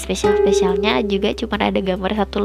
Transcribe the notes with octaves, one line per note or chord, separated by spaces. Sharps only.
G4 G#4